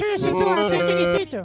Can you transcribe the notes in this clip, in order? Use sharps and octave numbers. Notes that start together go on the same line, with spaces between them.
C#3
F#3
F#3
G#3
F3
D#3
F3